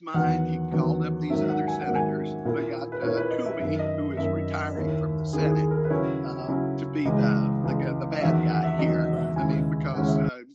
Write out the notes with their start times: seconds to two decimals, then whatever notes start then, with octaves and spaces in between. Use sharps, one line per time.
0.14 E2 D#3 F#3 B3 F#5
0.72 E2 D#3 F#3 B3
1.30 G#2 D#3 F#3 A#3 E5
1.49 F#5
1.68 G#5
1.81 F#5
1.87 G#2 D#3 F#3 A#3
1.95 G#5
2.45 A#2 A#3 E4
2.92 B4
3.02 A#2 A#3 E4 C#5
3.17 B4
3.31 D#5
3.45 E5
3.60 F#2 D#3 A#3 E5
3.79 D#5
4.17 F#2 D#3 A#3 E5
4.76 D#2 D#3 A#3 E4
5.33 D#2 D#3 A#3 E4 G#4
5.52 G#4
5.71 A#4
5.85 B4
5.90 C#3 F#3 C#4 E4 C#5
6.48 C#3 F#3 C#4 E4
7.05 C#2 C#3 E3 G#3 D#5
7.63 C#2 C#3 E3 G#3
8.13 D#5
8.21 E2 D#3 F#3 E5
8.50 F#5
8.64 E5
8.79 E2 D#3 F#3 D#5
8.98 D#5
9.16 E5
9.36 D#2 C#3 G#3 C#4 E4 G#5
9.93 D#2 C#3 G#3 C#4 E4 F#5
10.08 E5